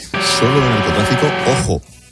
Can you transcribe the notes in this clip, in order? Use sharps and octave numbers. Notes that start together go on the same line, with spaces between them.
F#3 G4